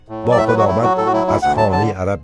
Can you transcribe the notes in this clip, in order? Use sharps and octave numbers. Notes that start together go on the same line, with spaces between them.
A2
F#3
D5
A2 E5
B4
F#3 F#4
A2 E4
F#3 F#4
A2 A4
F#4
F#3 E4
D2 E4
D2 F#5
F#3 A5
D3 A5